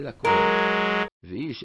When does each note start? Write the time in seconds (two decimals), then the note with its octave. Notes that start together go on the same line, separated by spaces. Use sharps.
0.25 F#3 G#3 A#4